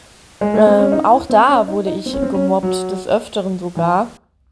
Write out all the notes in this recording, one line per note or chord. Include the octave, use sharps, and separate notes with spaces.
G#3
A3
C4
C#4
D#4
E4
C4
C#4
D#4
D#4
C4
C#4
C4
C#4
F#3
E3